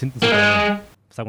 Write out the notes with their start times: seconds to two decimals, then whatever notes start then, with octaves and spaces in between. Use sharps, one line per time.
0.23 A#3
0.32 G#3